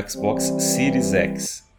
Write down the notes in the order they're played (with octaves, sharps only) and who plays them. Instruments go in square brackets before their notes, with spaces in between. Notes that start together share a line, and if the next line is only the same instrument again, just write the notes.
[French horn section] E3 G3 C4